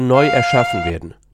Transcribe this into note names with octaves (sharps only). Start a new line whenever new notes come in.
F5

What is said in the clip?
neu erschaffen werden.